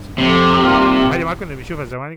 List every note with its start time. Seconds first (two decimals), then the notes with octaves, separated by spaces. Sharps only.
0.18 F2 C3
0.60 D#3 G3 A#3 F4